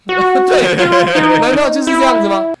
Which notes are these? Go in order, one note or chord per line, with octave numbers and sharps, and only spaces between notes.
F#4
F4
D#4
E4